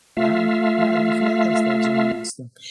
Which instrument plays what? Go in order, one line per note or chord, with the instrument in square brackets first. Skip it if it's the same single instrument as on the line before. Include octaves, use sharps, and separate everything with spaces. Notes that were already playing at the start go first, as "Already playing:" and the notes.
[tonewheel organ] A3 F4 E5 F5